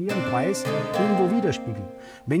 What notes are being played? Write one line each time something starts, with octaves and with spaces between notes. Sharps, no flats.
C4 D4 D5
D3 G#3 D#4
A#3 C4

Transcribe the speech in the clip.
ihrem Preis irgendwo widerspiegeln. Wenn